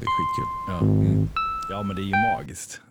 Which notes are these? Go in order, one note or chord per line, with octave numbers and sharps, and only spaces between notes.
C6
G#1
E6
G5